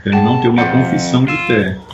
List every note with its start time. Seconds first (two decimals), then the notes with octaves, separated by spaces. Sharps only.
0.13 G#4 F#5 G5 A5
0.58 F2 F#5 G6 C#7
1.28 F4 E6 E7